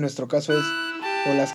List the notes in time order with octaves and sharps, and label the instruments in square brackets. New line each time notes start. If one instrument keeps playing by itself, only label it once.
[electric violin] E4 E6 [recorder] F#6
[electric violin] G4 [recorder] A5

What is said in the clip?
nuestro caso es o las